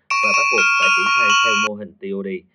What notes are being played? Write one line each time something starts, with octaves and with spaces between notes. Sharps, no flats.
C#6 D7 E7
D#7
C#6 D7 E7
F6 D7 E7
F6 D#7 F7
C#6
C#6 E7 F#7